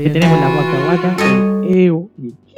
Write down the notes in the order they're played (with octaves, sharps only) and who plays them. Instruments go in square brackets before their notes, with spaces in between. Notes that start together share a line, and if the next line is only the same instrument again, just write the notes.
[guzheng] E3 [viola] F4 F#4
[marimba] G3 [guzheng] A4 C#5 D#5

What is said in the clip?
Que tenemos la Waka Waka, el y-